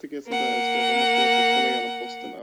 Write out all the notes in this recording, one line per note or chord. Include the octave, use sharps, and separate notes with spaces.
A#3 F#5